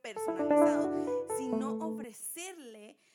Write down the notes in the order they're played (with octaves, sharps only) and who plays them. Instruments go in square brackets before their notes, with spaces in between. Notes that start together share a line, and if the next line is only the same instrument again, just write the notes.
[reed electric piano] A4
E4
D4
D4
E4
F#4
B4
A4
A3